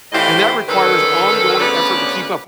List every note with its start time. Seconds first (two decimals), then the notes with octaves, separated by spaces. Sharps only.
0.13 A2 E3 G4 C5 D#5 F5
0.68 D3 D#3 C#4 A4 B4
1.59 D2 C#3 B3 B4 C#5 D5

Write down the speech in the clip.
And that requires ongoing effort to keep up.